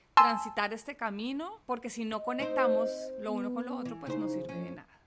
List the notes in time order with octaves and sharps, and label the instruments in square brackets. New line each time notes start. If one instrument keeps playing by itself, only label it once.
[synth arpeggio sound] G#5 A5 C6 E6
[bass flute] D#5
[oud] C4 D#4 C5
[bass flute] B3
[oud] E3
[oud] C#3 C5 [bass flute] D#4
[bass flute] F3 [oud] C#4